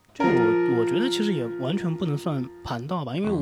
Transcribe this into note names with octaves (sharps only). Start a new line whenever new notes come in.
F3 A#4